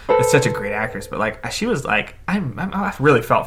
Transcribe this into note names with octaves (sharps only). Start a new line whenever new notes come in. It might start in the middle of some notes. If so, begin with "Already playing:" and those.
A4 B4 C5